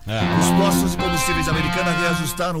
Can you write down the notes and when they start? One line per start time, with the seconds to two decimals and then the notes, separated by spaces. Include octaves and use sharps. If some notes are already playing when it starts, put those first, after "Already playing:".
0.21 F2
1.00 C4
1.53 F3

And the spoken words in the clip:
É, os postos de combustíveis americanos reajustaram